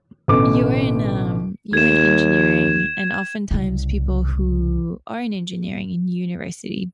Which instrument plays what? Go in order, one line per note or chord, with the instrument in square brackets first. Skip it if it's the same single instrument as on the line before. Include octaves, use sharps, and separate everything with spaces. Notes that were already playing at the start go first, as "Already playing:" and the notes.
[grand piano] A1 B2 D3 D6
[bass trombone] D#2 [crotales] G#6 E7
[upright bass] C2 C#3